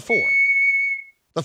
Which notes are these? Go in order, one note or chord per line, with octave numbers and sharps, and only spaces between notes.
C#7